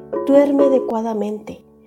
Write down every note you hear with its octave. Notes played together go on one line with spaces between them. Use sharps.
F4 G#4 C#5
D4
F4 G#4 C#5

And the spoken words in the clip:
duerme adecuadamente,